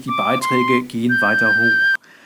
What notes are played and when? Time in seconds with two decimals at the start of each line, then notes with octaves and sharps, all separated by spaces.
0.08 D6
0.41 C6
1.10 G6